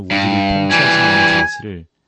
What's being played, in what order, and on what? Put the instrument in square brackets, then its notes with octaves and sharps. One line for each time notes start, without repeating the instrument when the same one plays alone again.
[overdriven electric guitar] G2
[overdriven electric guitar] E3 G3 [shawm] G#5